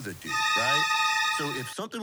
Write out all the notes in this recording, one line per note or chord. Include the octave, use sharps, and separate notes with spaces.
A5 D#6 A#6